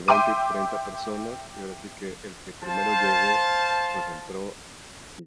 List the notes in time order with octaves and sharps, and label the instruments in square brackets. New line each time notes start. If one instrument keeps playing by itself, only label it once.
[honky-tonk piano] E5 G5 C6 D6 D#7
[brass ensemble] C5 F5 A5